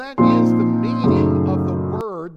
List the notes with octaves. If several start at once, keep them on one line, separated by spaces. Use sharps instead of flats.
A#2 F3 C4 D#4 C6
F#2 C#3 A3 D#4